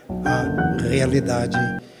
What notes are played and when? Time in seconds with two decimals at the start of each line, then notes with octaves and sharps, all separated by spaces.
0.09 B1
0.25 D3 G5 G6
0.42 F#1
0.57 E2 F#5 F#6
0.74 E2
0.90 F#1
1.06 F#1
1.23 F#1
1.38 F#1
1.54 G5 G6